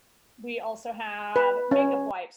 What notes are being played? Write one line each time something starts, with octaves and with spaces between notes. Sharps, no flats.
B4
C#4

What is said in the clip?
We also have makeup wipes.